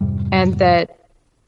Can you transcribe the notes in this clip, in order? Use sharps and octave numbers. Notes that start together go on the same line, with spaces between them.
F2 G#2 C3 G3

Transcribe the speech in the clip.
and that